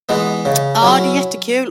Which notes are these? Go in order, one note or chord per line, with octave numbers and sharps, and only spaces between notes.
E3 G#3 B3
C#3
F#3 C#4 E4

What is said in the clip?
Ja, det är jättekul.